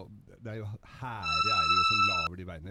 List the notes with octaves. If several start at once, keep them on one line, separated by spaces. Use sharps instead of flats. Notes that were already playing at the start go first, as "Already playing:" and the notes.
E6